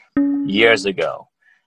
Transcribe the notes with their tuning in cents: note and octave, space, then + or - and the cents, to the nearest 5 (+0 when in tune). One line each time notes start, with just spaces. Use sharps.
C#4 +30